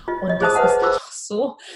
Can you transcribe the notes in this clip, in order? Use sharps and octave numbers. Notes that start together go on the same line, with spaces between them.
F4 D#5
C#5 D#5
G#4 C5 A5 D#6
B4 C5 D#5 E5 F#5 A5
F4 C5 D6 E6